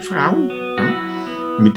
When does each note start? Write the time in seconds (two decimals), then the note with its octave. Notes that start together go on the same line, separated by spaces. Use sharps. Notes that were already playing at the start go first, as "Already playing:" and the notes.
Already playing: F#4
0.11 F#3
0.50 B3
0.78 F#4
0.88 F#3 E4
1.27 B3